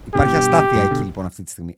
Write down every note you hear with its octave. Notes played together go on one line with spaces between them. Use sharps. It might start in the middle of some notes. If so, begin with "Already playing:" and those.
B2 D3 G4
A2 C3
G2 B2
F#2 A2
B2 D3